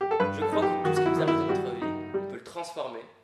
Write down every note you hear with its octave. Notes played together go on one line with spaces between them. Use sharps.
G4
A4
G2 B4
A4
D#4
G4
D#3 F#4
F#4
E4
D#3
E4
G3 F#4
D#4
G3